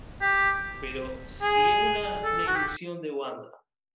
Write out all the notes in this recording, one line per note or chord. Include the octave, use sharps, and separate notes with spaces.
G4
G#4
A4
F#4
G4